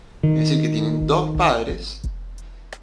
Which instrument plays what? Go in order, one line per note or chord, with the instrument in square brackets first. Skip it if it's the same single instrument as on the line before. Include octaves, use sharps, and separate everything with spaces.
[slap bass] D#3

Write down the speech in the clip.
es decir, que tienen dos padres,